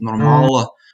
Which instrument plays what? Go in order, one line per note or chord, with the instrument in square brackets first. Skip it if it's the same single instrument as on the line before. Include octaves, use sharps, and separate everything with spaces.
[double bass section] D3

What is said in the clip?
normale